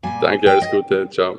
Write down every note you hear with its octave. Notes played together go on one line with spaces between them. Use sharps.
A#2 G3 A#3 G#5
G5
D#5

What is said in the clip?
Danke, alles Gute. Ciao.